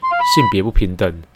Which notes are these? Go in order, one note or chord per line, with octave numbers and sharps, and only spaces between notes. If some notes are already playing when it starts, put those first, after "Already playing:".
C6
F5
B5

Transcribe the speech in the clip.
性别不平等